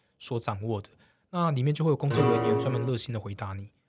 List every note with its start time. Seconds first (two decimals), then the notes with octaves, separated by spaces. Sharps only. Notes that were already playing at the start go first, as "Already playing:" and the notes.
2.10 A#2
2.13 E2
2.17 C#3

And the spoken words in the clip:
所掌握的，那里面就会有工作人员专门热心的回答你，